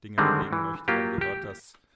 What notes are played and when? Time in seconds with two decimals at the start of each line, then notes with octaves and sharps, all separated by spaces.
0.18 D3 D#3 G3 G#3 C4
0.53 E3
0.88 F#3 A#3 F4 G4
1.21 G4